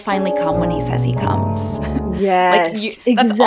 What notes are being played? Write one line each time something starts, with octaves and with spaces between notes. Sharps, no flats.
C#4 D4 G#4
A#1 F3
B2
G2 C#3 G#3 A3 D#4
D2 G#3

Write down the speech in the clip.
finally come when he says he comes. Yes, like you, that's exactly.